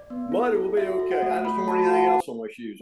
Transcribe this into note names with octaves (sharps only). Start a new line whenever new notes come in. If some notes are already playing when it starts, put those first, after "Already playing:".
Already playing: D5
B3
E4
A4
F#4 E5
A4
F#5
A3
A3 B5
F#4 A5
A4 F#5
A5
F#5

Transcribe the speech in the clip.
Mud it will be okay. I just don't want anything else on my shoes.